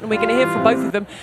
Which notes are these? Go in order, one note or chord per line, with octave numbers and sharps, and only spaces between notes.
G3 F4
E3
C3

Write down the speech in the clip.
And we're going to hear from both of them